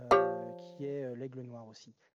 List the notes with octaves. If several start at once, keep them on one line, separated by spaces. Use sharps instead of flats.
F3 G4 C#5